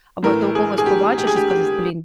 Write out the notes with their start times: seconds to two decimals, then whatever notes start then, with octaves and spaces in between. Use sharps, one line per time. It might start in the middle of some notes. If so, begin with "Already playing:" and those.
0.23 A2 E3 A3 A#4
0.55 G#4
0.78 G#4
0.86 G4
1.18 G4
1.27 G#4
1.36 G4
1.50 G4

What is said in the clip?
або ти у когось побачиш і скажеш, блін,